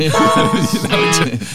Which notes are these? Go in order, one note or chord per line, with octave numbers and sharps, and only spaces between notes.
A#4 E5 A5 C#6
E3 G#4